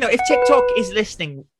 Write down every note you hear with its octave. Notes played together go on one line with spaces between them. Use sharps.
F#5
B4
B4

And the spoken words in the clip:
know if TikTok is listening